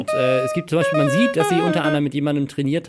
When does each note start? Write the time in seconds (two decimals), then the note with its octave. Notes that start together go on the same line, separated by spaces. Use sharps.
0.08 D#5
0.81 C#5
0.94 D#5
1.07 C#5
1.40 G#4
1.50 F#4
1.59 G#4
1.68 D#4
1.84 D#4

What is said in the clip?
Und äh, es gibt zum Beispiel, man sieht, dass sie unter anderem mit jemandem trainiert